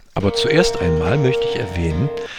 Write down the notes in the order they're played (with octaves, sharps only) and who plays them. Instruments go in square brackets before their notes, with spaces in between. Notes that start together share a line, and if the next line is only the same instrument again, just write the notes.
[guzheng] A#2 A#3
C3 C4
A#2 A#3
C3 C4
C3 C4
C4
A#2 A#3
A#2 A#3
D3
C3
D#3
F2 F3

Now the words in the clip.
Aber zuerst einmal möchte ich erwähnen,